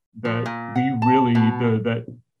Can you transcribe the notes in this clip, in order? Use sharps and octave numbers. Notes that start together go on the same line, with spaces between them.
F3
A#2
F#5
A5
B2